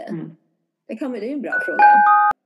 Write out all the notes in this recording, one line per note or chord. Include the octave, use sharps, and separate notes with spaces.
F#6
G#5 G6
D#6